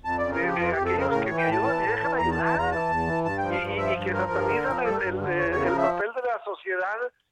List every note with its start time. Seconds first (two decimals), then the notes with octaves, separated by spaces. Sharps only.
0.05 F2 A5
0.18 C#3 D5
0.32 A#4
0.41 F3 G4
0.58 F2 F4
0.71 G4
0.76 F2
0.85 A4
0.94 C#3 A#4
1.11 A2 A#4
1.25 E3 C#5
1.38 G5
1.47 A2 A5
1.64 E3
1.82 A2
2.01 E3
2.18 E2 A#5
2.32 E3 A5
2.45 A5
2.54 E2 A#5
2.71 E3 A5
2.89 E2
3.07 E3
3.25 G2 A5
3.38 F3 G5
3.52 F5
3.60 G2
3.78 F3 E5
3.96 G2
4.13 F3 A#4
4.31 G2
4.49 D3
4.67 F3
4.85 G2 A4
4.98 G2 A#4
5.20 D3
5.38 E2 C#5
5.52 C#3 C#5
5.65 A#4
5.73 F3 E5